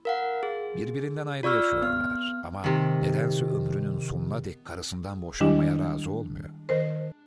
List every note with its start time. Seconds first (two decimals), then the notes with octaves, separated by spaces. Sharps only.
0.05 A#4 F5 F#5
0.43 G#4
1.43 F4 D5 C#6 E6 F6
1.82 B3 F6
2.64 C3 D#3
5.40 D#3 G3 G#3 D4 E4 G4
6.69 D#3 A#4 C5